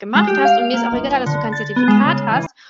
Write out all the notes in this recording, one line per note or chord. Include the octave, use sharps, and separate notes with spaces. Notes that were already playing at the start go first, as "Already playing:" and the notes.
G#3
G4
F5
A#3
G1
D3
A6
B3
G#3
C#3
E3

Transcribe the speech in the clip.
gemacht hast und mir ist auch egal, dass du kein Zertifikat hast